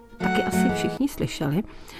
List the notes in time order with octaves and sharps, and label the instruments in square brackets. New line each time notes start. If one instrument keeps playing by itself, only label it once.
[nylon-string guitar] F#3 A3 [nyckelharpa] F#5
[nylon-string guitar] F#3 A3 [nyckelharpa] F#5
[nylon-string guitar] E3 G#3